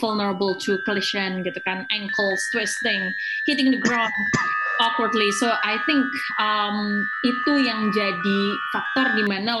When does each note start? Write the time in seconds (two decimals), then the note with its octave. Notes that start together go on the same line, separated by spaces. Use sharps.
0.09 E6
0.48 G6
0.67 G6
0.71 G#6
2.09 A6
2.31 A#6
2.55 A6
2.65 G#6
2.77 A6
2.88 A#6
3.92 B6
4.04 B6
4.15 A6
4.26 G#6
4.33 D6
4.38 D#6
5.30 E6
5.45 F#6
5.60 G#6
5.76 A6
6.13 B6
6.22 A#6
6.84 A#6
6.91 A6
7.13 E6
7.29 D#6
7.44 D6
7.59 D6
7.82 C#6
8.05 D6
8.21 F#6
8.36 E6
8.51 F6
8.62 F#6
8.74 G6
8.85 G#6
8.97 A6